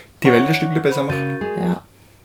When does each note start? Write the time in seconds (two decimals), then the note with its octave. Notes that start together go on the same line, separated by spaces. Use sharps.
0.25 D4 E4 C#5 F#5 A#5
0.88 C5 B5
1.09 C#3 F#4 A#4 G6 A6 D#7
1.41 G#3 G#4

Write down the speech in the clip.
Die Welt ein Stückchen besser machen. Ja.